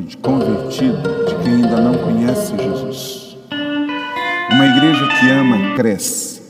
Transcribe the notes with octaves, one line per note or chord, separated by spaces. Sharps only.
A#2
C3
D3
A#4
F2
A5
F3
D#3
F2
G#3
C3
D4
B4
F4
F#5
D4
D#5
A5
G3
D4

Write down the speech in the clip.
de convertido de quem ainda não conhece Jesus. Uma igreja que ama, cresce,